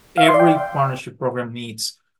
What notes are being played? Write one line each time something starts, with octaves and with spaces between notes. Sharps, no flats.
F5
E5
C6
D5
G5